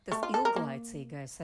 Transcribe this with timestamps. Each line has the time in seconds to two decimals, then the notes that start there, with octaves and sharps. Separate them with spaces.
0.11 A3
0.23 F4
0.34 A4
0.45 A#4
0.56 A#3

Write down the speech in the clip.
tas ilglaicīgais